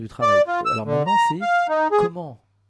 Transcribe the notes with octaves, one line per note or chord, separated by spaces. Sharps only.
D5
F4
E6
D3
A#5
F5
D#4
G#4